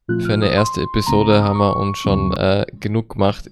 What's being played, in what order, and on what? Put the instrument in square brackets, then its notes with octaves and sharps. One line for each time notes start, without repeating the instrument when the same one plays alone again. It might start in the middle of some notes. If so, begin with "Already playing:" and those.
[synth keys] A#2 F3 A3 C4 F4 F#6
F6
D#6
C6
C#2 C#3 A3 C4 A#5
F6
D#6
C#6
D#2 C#3 F#3 C4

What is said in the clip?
für eine erste Episode haben wir uns schon äh, genug gemacht.